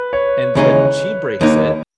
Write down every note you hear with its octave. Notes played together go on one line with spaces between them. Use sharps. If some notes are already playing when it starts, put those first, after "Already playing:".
Already playing: B4
C#5
D#2 C#3 E3 G#3 D#4 C#5
D#2 D#3 A#3 D#4